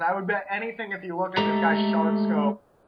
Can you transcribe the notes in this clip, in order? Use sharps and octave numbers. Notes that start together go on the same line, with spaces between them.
G#3 A3 G4 A4 A#5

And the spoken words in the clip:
I would bet anything if you looked at this guy's SharkScope,